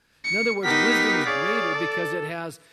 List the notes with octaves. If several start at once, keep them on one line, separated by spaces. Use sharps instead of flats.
C#7
B3 D#4 G4 A#4 B6
G#4 C#5 D5 F5
A4